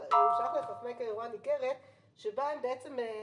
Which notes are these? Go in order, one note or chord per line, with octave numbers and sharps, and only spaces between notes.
F5 A#5 B5 D6 E6